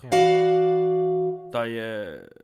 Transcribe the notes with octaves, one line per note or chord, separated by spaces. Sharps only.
E3 F#4 D5 F5 F#5